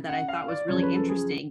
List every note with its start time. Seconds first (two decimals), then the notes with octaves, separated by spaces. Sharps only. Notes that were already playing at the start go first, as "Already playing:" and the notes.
Already playing: C#3
0.09 F#5
0.28 F5
0.48 D5
0.68 F#2 C#3 F3 C#5
0.83 B4
0.96 A4
1.09 G#4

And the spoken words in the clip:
that I thought was really interesting